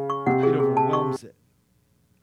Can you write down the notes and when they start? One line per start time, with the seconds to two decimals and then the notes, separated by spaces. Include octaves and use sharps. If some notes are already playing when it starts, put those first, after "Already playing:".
Already playing: C#3
0.10 C#6
0.27 C3 F#5
0.43 G#4
0.60 G#4
0.77 A5
0.93 C#6